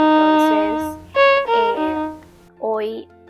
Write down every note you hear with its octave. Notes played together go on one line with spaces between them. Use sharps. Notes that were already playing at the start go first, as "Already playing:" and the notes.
Already playing: D#4
C#5
A#4
D#4